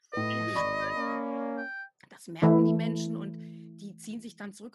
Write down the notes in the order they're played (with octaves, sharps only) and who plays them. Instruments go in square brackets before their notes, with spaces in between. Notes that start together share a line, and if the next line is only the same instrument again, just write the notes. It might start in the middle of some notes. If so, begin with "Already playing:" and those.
[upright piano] A2 B4 [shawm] D#5
[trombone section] G#1 [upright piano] D5 B5 C#6
[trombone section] A#3 C#4
[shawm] G5
[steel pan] E3 A3 E4